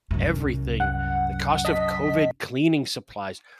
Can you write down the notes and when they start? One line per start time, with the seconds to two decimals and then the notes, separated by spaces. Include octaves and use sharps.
0.11 C2 F#2
0.80 F#5
1.65 D#5 A5 B6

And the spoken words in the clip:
everything, the cost of COVID cleaning supplies,